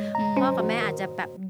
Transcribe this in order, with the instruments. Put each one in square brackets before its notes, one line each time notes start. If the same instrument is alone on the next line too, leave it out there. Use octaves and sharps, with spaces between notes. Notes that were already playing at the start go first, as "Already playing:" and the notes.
Already playing: [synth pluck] G#3 [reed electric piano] C#5 D#5
[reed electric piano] A#5
[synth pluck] C#4 [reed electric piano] C5
[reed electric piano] F#4
[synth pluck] D#3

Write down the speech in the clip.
อืมพ่อกับแม่อาจจะแบบ